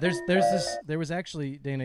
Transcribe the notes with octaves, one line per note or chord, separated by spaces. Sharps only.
F4 E5
C5
D5 F5
C5
E5